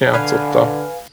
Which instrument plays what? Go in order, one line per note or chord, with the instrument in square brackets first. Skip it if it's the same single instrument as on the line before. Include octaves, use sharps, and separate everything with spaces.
[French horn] D3 [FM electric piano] B4 F5 G#5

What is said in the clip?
játszott, a,